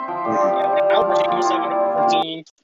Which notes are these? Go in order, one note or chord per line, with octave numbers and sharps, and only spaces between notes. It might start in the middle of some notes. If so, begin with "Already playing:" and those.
Already playing: C4 C5 E5
F3
G3 G4
F4
C4 G4
G3
G3
F3 F4
F3 G4
A#3 F4
E4
G3
G3
A#3 F4